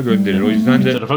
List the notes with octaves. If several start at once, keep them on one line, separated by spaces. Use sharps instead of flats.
G3
B3
A3
A3
B3
G3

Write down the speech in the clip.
gönderir. O yüzden Bir de tarafa